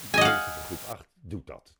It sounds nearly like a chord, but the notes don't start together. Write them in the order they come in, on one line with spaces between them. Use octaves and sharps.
G#5 D#5 F#5 F5